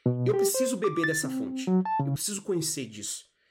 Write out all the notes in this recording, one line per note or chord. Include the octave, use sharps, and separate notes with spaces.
B2
G4
C5
D6
A6
C4
F#3
A5
C#3